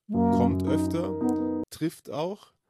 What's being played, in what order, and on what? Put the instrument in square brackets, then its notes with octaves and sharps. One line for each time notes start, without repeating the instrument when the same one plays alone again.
[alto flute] G#3
[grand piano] F#2 [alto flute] A#3
[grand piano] F#2
F#2
D#4
D#4
A#4
[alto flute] B3 [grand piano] D#4
[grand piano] B3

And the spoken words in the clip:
kommt öfter, trifft auch,